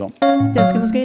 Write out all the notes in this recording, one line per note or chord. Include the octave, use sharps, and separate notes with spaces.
C#4 C#5 F5
A2
F#3 C#5 F5
A3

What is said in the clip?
om. Den skal måske